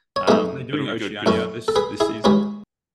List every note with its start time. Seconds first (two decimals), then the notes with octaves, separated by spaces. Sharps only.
0.16 C#5
0.27 B1 B2 A3 D#4 G#4 B4
1.26 F#2 E3 A3 C#4
1.68 A4
1.76 G#4 B4
2.00 E4 G#4
2.24 D#2 D#3 G#3 C#4 G#4 B4